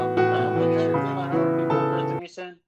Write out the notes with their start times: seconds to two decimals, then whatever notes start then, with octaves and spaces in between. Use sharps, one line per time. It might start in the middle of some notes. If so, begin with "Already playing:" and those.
Already playing: A2 E3 B3 F#4 F#5
0.17 A2 F#4 F#5
0.55 E3 B3
0.94 C#3
1.32 E3 B3 E4
1.70 C#3 A4 A5